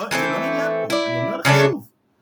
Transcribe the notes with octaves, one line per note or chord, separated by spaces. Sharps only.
E3 G#3 A3 C4
E4 D5
C#3 F#3 A3 D4